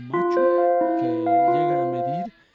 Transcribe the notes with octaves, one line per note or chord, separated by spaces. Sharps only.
F4
C5
F5
E4
B4
F5
F4
C5
F5